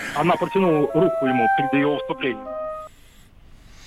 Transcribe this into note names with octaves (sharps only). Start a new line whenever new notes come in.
A#5
C#5
E5
G5
C5
C4
D#5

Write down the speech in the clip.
она протянула руку ему перед его выступлением.